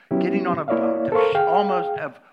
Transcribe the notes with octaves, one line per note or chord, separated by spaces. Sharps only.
F#3 B3 C#4 E4 G4
A#3 E4 C#5 D5 E5 F5
A4 A#4 C5 F5 C#6
G#4 F5 G5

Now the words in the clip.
getting on a boat, of almost, of